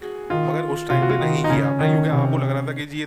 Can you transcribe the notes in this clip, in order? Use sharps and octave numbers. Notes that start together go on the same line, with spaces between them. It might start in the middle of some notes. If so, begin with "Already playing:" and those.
Already playing: F#4 G#4
D#3 F4
C3 F4
F#4
F4
D#3
D#4
C#3 C#4
D#3 C#4
C3